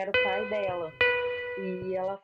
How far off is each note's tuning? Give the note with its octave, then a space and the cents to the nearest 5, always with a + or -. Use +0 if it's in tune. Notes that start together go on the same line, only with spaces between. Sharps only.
B4 +30
B4 -10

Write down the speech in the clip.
era o pai dela. E ela